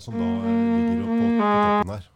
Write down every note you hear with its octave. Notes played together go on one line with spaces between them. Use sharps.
A#3
A#3
A#3
G#3